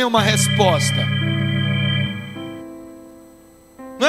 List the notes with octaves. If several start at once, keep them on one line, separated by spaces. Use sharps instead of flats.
G#2 C#3 G3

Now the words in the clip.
é uma resposta. Não